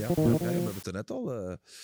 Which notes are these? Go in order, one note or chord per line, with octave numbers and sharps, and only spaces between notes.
F3
D#3
A#2
D#3
F3